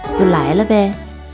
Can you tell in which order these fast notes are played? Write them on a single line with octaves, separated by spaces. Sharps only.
G#4 D4 A#4 F#4 E4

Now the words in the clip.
就来了呗。